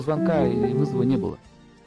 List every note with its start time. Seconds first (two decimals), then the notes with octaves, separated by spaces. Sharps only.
0.16 F#3 E4
0.34 D#2
0.39 G#4
0.51 A3
0.63 G4
0.69 D3
0.87 F#3 G4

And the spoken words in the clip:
звонка и вызова не было.